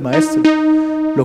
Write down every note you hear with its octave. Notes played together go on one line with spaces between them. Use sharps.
D#4
D#4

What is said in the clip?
maestro. Lo